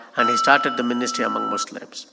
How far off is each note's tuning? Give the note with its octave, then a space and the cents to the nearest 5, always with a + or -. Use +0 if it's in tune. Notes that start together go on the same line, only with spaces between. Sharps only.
E6 +10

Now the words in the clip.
and he started the ministry among Muslims.